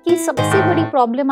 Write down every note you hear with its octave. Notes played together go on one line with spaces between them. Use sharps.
E4
G#2 D#3 C5
A2